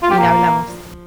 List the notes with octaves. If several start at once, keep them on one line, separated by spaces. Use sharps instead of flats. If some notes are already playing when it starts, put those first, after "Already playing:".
F4
G4
A#3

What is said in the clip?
Y la hablamos.